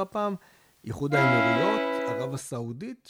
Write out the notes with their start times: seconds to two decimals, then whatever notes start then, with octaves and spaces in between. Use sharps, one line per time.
1.13 C#4 E4 F5
1.56 B4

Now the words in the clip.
הפעם, איחוד האמירויות, ערב הסעודית,